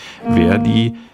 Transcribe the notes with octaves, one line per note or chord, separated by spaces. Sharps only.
A#3